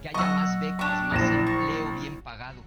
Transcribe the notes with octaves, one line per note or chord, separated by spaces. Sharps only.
F#3 D#5 F#5 C#6 E6
D4 G4 C#6
A#1 E4 D5 A#6 E7
C#6